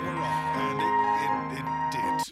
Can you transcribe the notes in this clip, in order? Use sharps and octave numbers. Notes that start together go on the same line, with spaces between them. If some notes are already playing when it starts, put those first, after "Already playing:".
Already playing: D#2 D#3 C4 C6
A#5
G#2 G#3 C4 C6
A#5
A#5
G#5
D#2 D#3 C4 C6
A#5
D#3 C4 A#5